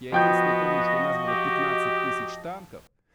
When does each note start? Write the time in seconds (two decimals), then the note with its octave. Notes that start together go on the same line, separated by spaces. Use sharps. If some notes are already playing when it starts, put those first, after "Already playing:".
0.12 F3 B3 F#4 D#5 G5 G6
1.28 G4